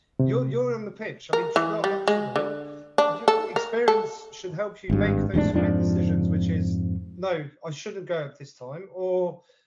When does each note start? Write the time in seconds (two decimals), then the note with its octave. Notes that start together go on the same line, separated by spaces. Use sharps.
0.20 C3
1.33 A#4
1.56 E3
1.84 G3
2.08 G#3
2.36 D3
2.98 D4
3.28 A4
3.56 A#4
3.88 A4
4.90 G#1 G2
5.34 E1 A1 G#2 D4
5.53 F2 G#2 F3 D4